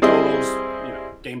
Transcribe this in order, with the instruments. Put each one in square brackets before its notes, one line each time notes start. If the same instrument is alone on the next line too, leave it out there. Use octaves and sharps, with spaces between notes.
[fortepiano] G3 C4 E4 G#4 C5 D#5